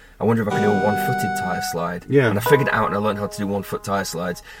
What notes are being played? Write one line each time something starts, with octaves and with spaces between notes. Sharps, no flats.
B2 D#3 G3 F#5
G#3 B4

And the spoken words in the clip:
I wonder if I could do a one-footed tire slide. Yeah. And I figured it out, and I learned how to do one-foot tire slides.